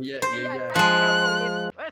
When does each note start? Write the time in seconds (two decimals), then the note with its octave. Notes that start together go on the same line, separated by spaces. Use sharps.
0.22 C5
0.75 F3 G#3 F#6